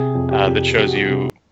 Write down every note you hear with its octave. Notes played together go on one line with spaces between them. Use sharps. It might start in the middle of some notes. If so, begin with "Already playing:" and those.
Already playing: C3 G#4
F2
G4
F2
F2 G4
F#4
G4
C3 G#4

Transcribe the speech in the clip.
uh, that shows you